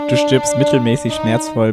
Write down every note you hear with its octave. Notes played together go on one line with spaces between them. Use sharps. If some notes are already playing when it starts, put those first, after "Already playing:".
Already playing: D4
D#4